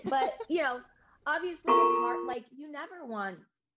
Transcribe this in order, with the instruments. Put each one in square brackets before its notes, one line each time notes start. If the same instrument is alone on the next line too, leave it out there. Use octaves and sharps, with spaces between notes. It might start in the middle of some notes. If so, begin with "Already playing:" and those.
[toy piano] F4 A4 A#4 A#5 C#6 D#6